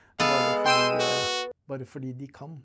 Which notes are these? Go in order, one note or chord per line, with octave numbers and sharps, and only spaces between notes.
G#3 B3 A4 F5
G5 C6 E6 D#7
F#4